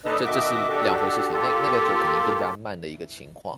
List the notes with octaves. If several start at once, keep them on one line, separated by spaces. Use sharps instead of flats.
G#3 D4 D#4 A4 B4 D#5
B2 D#3 F#4 D#5 E5 D6
D4 F#4 G4 A4
A#3 F4 G4 A4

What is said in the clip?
这这是两回事情，那那个就肯定更加慢的一个情况。